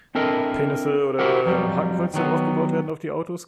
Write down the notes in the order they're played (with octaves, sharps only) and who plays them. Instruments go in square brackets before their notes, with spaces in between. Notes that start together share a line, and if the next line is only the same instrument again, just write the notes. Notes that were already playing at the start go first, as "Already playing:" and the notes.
[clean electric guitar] C4 D4 E4 A4 A#4 D#5
E4 F#4 G4 A#4 F#5
F2 F#3 G3
D#3 F#3 B3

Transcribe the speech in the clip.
Penisse oder Hakenkreuze draufgebaut werden auf die Autos.